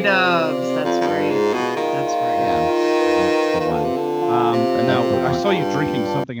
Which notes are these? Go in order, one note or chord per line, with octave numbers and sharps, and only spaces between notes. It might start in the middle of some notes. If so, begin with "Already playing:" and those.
Already playing: C3 F4 G#4
D5
D5
F2 F4
F2
G2
G#3
G#2
G#3
B2
D#3 F4
F4
C5
F4
B4
F4
D#3 F3
D3
C3
C4
D3
F3
C3 F3
G4
G4
G2 D4
G#2
G2
D4
D4